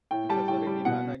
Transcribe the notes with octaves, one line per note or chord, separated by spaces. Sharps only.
A2 G5
G3 A5
A2 G5
G3
B2 F#5